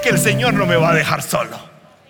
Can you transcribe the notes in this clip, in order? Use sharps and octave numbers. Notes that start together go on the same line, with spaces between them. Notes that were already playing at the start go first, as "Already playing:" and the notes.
Already playing: D5
D3 F#3 B3
C3
D#3 G3 C4
C3 D#5
D#3 G3 C4